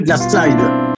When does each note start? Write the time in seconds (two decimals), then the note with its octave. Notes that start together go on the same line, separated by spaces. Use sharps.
0.08 B2 G3
0.20 F4
0.34 E4
0.46 D4
0.58 C4